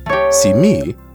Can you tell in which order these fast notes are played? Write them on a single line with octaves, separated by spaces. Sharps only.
A3 C#5 G4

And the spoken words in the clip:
See me,